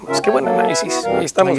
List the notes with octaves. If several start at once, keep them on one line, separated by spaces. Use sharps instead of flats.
G#2 C#3 C#4 F4 A#4 E5
A3 C#5 G5
F#3 A#3 A4
B4 E5 G#5
B3 E4 F#4
F2 B2 E3 G3 A#4 F5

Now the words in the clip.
más. Qué buen análisis. Estamos